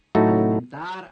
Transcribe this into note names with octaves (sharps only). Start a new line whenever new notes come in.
A2 F#3 A3 D#4 F#4